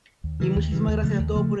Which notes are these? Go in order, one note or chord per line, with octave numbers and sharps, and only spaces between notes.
D#2
C#3 E3
D#2
C#3 E3
D#2
C#3 F3 A3
D#2
C#3 F3 A3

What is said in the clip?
y muchísimas gracias a todos por